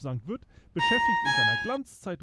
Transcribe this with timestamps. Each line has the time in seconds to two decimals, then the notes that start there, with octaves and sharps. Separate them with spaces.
0.79 A#5
1.25 G#5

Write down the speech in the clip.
St. Wirth beschäftigt in seiner Glanzzeit